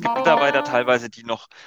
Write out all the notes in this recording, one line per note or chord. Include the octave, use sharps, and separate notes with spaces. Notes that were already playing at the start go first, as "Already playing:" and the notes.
A#3
C4
A#3
D4